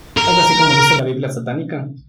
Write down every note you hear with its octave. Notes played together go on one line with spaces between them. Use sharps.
A#4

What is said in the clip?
Algo así como dice la Biblia satánica.